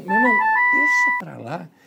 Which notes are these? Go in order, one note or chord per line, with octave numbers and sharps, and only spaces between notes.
A5
B5
A5
B5